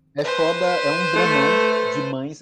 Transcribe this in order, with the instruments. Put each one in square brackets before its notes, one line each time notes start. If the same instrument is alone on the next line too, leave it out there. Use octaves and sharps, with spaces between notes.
[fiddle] B4 C5
[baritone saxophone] A3